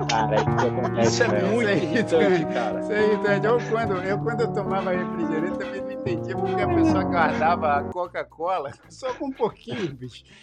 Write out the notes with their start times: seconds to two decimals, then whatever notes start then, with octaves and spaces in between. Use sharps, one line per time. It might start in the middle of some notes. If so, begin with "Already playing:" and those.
Already playing: D2 D3
0.20 D2
0.47 A#2
0.75 F#3
1.03 A#2
1.31 C4
1.59 D#4
1.88 D#4
2.14 F#3
2.43 D#4
2.71 D#4
2.99 G3
3.27 D3
3.54 D4
3.83 A1
4.10 D3
4.38 F#3
4.66 A3
4.94 A3
5.23 D4
5.50 C4
5.77 C4
6.06 A#2
6.34 F#3
6.62 F#1
6.89 F#2
7.17 A#3
7.45 G3
7.73 F#4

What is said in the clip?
Cara, isso, acontece, isso é muito isso é irritante, cara. Isso é irritante. Eu quando, eu, quando eu tomava refrigerante, também não entendia porque a pessoa guardava a Coca-Cola só com um pouquinho, bicho.